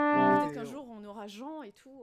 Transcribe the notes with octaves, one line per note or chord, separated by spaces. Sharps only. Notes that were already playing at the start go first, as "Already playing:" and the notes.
Already playing: D4
C3 G3